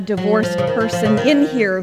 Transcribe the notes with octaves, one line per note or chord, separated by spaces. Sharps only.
F#3
F3
C#3
D#3
F3
F3
C#3
D#3